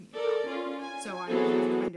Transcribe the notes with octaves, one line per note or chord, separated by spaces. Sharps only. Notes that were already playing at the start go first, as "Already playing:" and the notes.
A4 A#4 D5
C#4 F4
G#5
E3 F#3 B3 C4 G#4 A4